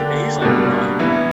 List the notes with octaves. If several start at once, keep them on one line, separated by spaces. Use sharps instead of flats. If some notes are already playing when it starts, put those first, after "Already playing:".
Already playing: D3 A#3 D4 G4
B2 G3 A#3 D4 F#4
E3 B3 E4